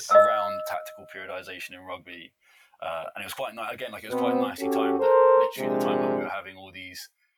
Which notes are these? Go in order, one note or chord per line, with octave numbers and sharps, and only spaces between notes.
D#5 E6
B2 B3 C4
C#4 F#4 G4 A4
A4 A#4 C5
A#1 C3 G#3 D4